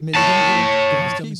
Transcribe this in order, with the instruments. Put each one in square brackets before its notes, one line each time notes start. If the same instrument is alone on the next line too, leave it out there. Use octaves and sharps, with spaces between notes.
[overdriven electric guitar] C#5 A5